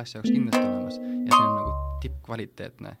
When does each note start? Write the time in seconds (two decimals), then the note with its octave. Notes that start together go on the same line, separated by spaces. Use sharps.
0.24 A3 B3
0.53 D#3 B3 C4
1.31 C#5 D#5 C6
1.65 C#2